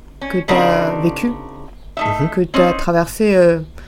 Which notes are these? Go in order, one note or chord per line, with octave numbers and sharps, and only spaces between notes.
C#4
C#3 C4 D4 D#4 F#4 A#4
A3 D#4 E5
C4 C#4 D#4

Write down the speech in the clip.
que t'as vécu, Mhm. que t'as traversé euh,